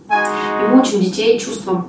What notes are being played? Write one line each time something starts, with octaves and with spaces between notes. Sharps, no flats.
G#3 D#4 F#4 G#5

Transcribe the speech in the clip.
И мы учим детей чувствам.